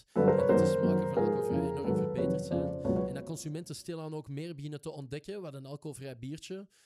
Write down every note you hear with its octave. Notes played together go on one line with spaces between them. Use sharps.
G2 D3 F#3 A4 B4
A#4 C5
B4 C#5
F#2 D#3 F#3 A#4 C5
F#2 D#3 F#3
G#2 F3 G#4 A#4
F2 C#3 E3
G#2 D#3 F#3 A4 B4
F2 C3 D#3 F#3 B4 C#5
F2 C#3 F3 C5 D5
C#2 B2 F#3 B4 C#5
B4 C#5